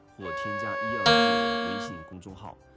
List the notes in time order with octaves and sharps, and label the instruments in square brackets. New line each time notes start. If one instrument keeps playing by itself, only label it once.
[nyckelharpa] C#5
[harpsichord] A#3